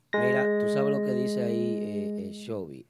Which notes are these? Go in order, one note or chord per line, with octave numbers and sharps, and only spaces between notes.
G#3 A#6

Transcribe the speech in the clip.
Mira, tú sabes lo que dice ahí eh, eh, Shovey.